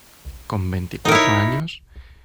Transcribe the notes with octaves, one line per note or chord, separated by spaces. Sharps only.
D#4 E4 A#4 C#5